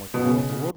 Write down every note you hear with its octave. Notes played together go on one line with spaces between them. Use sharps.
B2
C#3